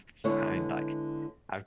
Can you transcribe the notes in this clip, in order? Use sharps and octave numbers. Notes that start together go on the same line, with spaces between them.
D3 G#3 B3 E4 C#5